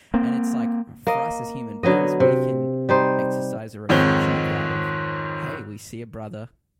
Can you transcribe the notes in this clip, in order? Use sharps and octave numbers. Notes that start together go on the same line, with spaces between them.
A#3 C4
A#3 D#5
D3 F#3 B3 D#5
C3
G3 D#4 C5
F2 G#2 D#3 C4 C#5 G7